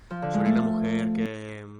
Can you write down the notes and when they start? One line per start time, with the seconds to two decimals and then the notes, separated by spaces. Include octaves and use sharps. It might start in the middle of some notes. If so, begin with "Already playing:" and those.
0.11 F3
0.22 D3
0.34 G#3
0.46 A3